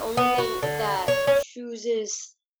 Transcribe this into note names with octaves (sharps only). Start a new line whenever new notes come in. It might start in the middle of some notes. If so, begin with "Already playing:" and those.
B3
F#4
D3
C#5
C#4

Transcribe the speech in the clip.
only thing that chooses